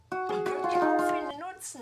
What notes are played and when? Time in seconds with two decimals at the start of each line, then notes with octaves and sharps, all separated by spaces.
0.12 F#4
0.29 G#4
0.46 F#4
0.64 F4
0.75 F4
0.82 D#4
0.99 F4